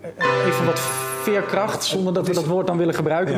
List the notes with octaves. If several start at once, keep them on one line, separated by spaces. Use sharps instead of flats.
C3 B4 C6 A6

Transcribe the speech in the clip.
even wat veerkracht, zonder dat we dat woord dan willen gebruiken Ja.